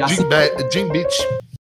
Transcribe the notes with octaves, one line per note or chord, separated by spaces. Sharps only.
A#4
C5
C5
A#4
C5
C#5
C5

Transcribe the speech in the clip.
assim- Jim, Be Jim Beach.